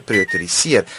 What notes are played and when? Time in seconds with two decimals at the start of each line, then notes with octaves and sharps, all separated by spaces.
0.13 B6
0.28 A#6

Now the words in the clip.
prioritiseer.